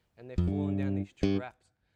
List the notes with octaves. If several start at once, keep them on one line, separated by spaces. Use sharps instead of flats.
F2
G2
G2